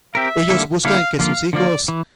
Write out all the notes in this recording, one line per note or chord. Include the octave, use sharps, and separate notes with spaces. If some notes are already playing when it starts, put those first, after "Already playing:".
C4 G4 A#4 E5
D3 G3 A#3 E4 A4
D3 G3 A#3 E4 A4 F5
D3 F3 A#3 F4 F5
D3 F3 A#3 F4 D5
E3